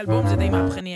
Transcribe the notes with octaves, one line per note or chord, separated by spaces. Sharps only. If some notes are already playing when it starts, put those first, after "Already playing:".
A2
G2
E2
F#2